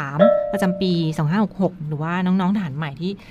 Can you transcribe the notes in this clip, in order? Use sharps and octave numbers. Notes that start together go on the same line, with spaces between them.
D5 D#5 F5 E6